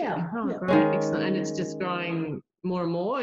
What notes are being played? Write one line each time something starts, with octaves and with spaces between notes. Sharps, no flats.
D#3 G#3 C#4